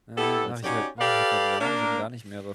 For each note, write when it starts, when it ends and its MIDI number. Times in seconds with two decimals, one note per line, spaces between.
0.17 0.45 59
0.17 0.45 64
0.17 0.45 67
0.17 0.45 69
0.63 0.87 61
0.63 0.87 63
0.63 0.87 66
0.63 0.87 67
0.63 0.87 73
0.63 0.87 74
0.99 1.56 67
0.99 1.56 69
0.99 1.56 71
0.99 1.56 74
0.99 1.56 77
1.60 2.00 58
1.60 2.00 62
1.60 2.00 70